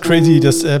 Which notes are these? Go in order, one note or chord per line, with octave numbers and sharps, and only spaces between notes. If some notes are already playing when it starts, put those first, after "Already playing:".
E3